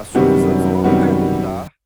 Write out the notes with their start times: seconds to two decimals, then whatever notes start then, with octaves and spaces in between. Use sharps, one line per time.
0.15 F#2 C3 D#3 G3 B3 F#4
0.84 C3 D#3 G3 B3 F#4